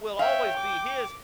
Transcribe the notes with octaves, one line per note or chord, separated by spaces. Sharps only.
C#5 E5 F5 G5
D6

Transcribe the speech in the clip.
will always be his.